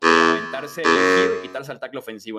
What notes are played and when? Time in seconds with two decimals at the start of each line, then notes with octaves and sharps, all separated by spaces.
0.03 E2
0.84 E2
0.96 F#2